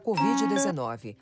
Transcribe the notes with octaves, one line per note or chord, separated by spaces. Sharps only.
C#4 A#5
C#5